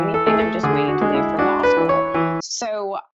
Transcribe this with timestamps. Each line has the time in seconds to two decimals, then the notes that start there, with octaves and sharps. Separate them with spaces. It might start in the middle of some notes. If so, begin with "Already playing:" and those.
Already playing: E3
0.14 A4
0.27 A3 G#4
0.39 A4
0.63 D3 G#4
0.88 F#4
1.01 G#3
1.14 E4
1.39 D4 F#4
1.63 B4
1.77 E3
1.89 C#5
2.14 E3